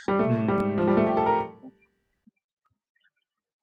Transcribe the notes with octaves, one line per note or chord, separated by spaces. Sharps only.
G3
A3
G3
F3
G3
A3
G4
A4
A#4